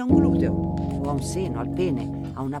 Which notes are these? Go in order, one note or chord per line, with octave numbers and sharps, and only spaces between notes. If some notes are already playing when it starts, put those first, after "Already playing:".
F#1 C#2 E3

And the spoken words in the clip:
a un gluteo o a un seno, al pene, a una